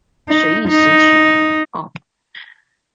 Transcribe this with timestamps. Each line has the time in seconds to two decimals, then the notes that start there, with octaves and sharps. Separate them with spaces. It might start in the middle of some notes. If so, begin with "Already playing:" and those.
0.29 D#4
0.68 D#4